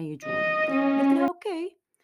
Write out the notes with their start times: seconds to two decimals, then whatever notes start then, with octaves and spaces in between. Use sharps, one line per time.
0.25 D#5
0.71 C#4